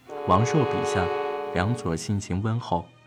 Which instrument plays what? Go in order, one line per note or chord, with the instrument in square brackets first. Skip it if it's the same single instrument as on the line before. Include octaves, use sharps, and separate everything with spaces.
[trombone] D3 [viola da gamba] F#4 G#4